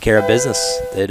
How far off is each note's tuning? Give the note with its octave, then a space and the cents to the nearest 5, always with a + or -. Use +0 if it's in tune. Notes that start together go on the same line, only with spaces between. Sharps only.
B4 +20 E5 +20 G5 +0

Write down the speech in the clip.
care of business. Did